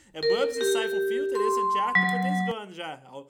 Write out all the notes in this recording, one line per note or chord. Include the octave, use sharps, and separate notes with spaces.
A#4
G4
C6
F#3